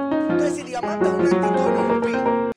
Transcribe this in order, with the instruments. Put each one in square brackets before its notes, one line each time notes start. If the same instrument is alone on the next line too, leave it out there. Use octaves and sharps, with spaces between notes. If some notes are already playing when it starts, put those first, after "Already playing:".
Already playing: [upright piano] C#4
D#4
F3 F4
G#3 G#4
F#3 F#4
F3 F4
F#3 F#4
G#3 G#4
C4 C5
A#3 A#4
A#3 A#4
A#3 A#4
A#3 A#4
C4 C5
A#3 A#4